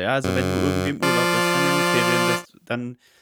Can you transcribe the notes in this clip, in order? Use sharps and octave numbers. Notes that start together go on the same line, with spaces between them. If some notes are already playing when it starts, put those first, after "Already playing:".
F#2
F3 F4 D5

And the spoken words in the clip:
Ja? Also wenn du irgendwie im Urlaub bist, wenn du in den Ferien bist, dann